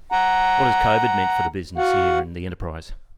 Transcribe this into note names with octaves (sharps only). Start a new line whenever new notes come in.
F#5 A#5
F#4 F5 F#5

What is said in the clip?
What has COVID meant for the business here and the enterprise?